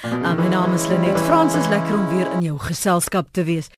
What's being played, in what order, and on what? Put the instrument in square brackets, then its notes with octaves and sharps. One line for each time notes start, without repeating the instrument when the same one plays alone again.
[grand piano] A#2
B2
C#3
D#3
[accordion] C#3 G#3 C#4 E4 [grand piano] E3
[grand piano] E3
G3
G3
E3
E3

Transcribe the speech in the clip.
Uh, my naam is Lenet Fransis, lekker om weer in jou geselskap te wees.